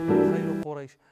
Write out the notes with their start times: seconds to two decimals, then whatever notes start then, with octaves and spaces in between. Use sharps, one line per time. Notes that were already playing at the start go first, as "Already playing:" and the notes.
Already playing: E3
0.08 G3 A3 D4 F#4 A#4